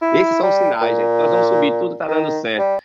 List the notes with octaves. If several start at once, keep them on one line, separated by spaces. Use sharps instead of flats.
E4
G3
A#2
D#3
G3